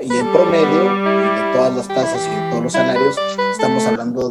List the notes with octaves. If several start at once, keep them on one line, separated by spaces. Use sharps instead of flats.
B4
G3 A4
B3
E4
E3 G4
E4
G4
G3 E4
B4
D5
B4
A3 A4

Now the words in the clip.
Y en promedio, eh, de todas las tasas y de todos los salarios, estamos hablando